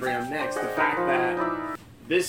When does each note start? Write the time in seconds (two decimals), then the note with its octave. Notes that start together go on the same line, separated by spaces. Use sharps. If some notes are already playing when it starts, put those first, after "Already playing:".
0.06 G5
0.39 D4 C5
0.56 G#4 D#5 F#5
0.77 D#4 A#4 B4
0.97 F3
1.37 D#4 E4 D5 E5